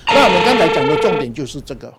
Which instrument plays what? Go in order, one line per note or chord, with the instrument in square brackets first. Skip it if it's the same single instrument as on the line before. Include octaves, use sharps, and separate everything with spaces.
[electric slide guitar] A4 A#4 C#5 F5 A5 A#5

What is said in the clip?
那我们刚才讲的重点就是这个。